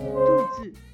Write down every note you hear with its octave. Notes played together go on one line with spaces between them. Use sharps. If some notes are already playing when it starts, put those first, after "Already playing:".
Already playing: C#3 G#3 C4
C5